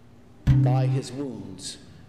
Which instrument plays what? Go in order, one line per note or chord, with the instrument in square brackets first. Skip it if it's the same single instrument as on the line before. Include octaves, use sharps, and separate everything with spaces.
[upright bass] C3 D4